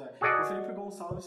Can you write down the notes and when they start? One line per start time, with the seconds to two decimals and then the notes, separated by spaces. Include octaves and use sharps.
0.21 F#4 G#4 A4 D5 D#5 F#5